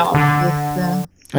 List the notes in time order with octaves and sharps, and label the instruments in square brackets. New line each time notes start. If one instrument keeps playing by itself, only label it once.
[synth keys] D3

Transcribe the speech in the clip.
Office. È